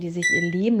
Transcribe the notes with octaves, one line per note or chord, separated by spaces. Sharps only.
B6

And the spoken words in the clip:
die sich ihr Leben